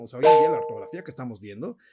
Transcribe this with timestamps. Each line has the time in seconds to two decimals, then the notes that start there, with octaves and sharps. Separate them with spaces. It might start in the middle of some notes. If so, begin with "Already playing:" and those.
0.23 A#4 D#5 A5